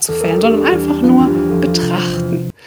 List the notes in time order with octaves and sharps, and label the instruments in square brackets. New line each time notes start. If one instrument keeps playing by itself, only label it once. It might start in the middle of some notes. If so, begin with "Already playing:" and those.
[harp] E2 [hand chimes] A4
[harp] G3 [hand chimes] A#4
[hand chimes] A4
[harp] D4 [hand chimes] G4
[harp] D4
E2
D4
[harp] F3 [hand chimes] F4
[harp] E2
[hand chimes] G4
[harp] E2
[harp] F3 [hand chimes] A4
[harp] F3
[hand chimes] F4
[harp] C3
C4
E2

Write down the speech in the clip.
zu fällen, sondern einfach nur betrachten.